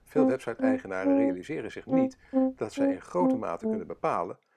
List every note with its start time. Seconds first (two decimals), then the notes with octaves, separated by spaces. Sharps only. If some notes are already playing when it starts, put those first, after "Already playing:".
0.16 C4
0.60 C4
1.03 C#4
1.90 C4
2.34 C4
2.77 C#4
3.20 C4
3.63 A3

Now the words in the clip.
Veel website-eigenaren realiseren zich niet dat zij in grote mate kunnen bepalen